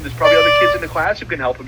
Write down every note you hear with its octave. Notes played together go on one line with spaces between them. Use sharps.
D5